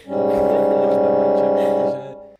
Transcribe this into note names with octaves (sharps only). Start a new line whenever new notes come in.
G#2 G3 C#4